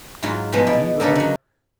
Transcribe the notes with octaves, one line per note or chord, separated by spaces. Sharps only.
G#2 F#3 E4 F4
B2 F3 F#3 G#3 B3
B2 E4 D5
D3 A#3 D#4 A4 B4
C#3 F#3